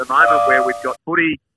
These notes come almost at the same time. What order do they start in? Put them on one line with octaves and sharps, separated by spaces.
F5 D5 D#6 D6